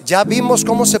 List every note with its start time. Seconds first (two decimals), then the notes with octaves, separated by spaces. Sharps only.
0.24 D#3 G#3 C4 E4 A4
0.64 D#3 G#3 C4 E4 A4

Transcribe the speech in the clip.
Ya vimos cómo se